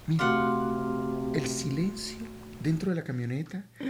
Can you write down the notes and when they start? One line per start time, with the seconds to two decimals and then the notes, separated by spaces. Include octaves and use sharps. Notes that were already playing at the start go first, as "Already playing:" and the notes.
0.19 C3 A3 F4 F#4 F#5 D6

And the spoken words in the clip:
Mira, el silencio dentro de la camioneta